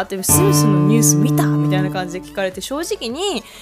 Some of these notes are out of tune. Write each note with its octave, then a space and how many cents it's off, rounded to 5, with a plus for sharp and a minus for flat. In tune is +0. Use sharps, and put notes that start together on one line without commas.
D3 +15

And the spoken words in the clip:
ってスミスのニュース見た？みたいな感じで聞かれて正直に、